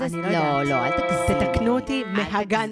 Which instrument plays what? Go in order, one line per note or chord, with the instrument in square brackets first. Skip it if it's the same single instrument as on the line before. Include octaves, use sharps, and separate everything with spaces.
[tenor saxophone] E4
[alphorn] F3
[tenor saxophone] A3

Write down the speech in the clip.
לי זה... אני לא לא, יודעת. לא, אל תגזימי. תתקנו אותי מהגן